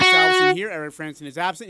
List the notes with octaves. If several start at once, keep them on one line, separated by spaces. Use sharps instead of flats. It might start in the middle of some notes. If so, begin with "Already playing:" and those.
F#4